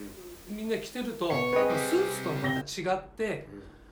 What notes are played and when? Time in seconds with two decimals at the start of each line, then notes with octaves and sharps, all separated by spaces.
1.32 B2 C#5
1.53 C4 G#4 B4 D#5
1.70 C3 G3
2.43 C3 A#6 G7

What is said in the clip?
みんな着てると、まあ、スーツとはまた違って、